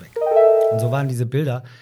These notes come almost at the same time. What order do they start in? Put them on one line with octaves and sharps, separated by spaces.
A#4 D#5 G5 A4 E5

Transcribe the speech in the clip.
weg. Und so waren diese Bilder.